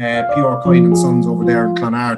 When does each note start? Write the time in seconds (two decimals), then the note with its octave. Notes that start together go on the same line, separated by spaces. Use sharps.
0.14 F5
0.29 D5
0.65 F3
0.92 G#4
1.42 F4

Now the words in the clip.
PR Coyne and Sons over there in Clonard.